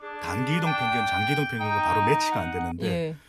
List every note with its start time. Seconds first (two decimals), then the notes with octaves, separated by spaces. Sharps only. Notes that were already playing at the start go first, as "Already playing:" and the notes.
0.02 D4 G#4
0.67 G5
1.60 D#4 G5
2.31 F#5